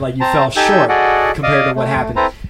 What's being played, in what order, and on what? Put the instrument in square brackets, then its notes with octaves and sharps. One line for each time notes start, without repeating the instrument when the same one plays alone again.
[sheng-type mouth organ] C4 C5 A5 A#5
D#4 G4 A4 G#5 E6 G6
F#4 G#4 A4 D5 D#5 F#5
D5 D#5 F5 D#6
A3
C4 E4 A4 B4 C5 A#5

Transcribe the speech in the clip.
Like you fell short compared to what happened.